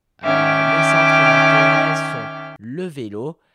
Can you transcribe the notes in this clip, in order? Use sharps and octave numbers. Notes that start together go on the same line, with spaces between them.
D#3 C#4 E5 G5 D6 F6